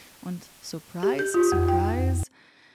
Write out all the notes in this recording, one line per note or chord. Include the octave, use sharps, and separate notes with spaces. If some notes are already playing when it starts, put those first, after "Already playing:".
G4
G6
F4
F2
G5
F2